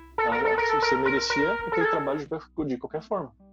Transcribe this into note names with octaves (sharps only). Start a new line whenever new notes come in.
A4
A#4
A4
A#4
A4
A#4
A#4
A#4
A4
G#4
A4